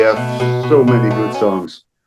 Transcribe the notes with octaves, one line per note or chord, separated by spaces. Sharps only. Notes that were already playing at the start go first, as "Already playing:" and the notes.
Already playing: A3
B2
B2
B2
B2
A3
C#4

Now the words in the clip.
have so many good songs.